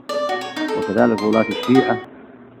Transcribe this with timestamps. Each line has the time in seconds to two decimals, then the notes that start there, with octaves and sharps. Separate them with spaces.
0.09 D5
0.29 F#4
0.41 C#5
0.56 D#4
0.68 A4
0.82 C5
0.98 A#5
1.18 C6
1.33 A#4
1.51 B4
1.63 D#6
1.75 F#4